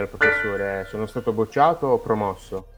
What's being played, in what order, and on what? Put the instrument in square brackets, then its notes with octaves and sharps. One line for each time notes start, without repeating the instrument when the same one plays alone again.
[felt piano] F6 F#6 A6 B6 D7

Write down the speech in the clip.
al professore sono stato bocciato o promosso?